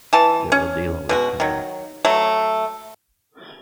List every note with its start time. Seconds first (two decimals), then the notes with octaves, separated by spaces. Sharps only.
0.13 E3 A5
0.52 C#4
1.09 B2 G#3 F#4
1.40 D#3 F#3
2.05 F#3 A3